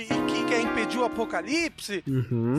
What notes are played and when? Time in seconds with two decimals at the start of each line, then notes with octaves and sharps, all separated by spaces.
0.11 C#3 B3 D#4 F4
0.65 C#4 G4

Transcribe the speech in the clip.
e que quer impedir o apocalipse, Uhum.